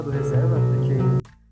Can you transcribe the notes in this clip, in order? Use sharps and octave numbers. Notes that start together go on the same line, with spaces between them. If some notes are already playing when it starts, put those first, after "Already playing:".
Already playing: A#2
B1 C#3
B2
B2 F#3
C3
C3 F#3